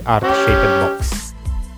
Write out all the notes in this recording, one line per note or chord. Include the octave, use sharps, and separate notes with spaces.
C#4 G4